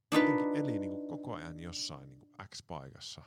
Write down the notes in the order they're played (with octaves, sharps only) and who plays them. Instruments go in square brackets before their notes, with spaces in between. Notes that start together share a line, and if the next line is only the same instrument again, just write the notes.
[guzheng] D4 D#4 F4 B4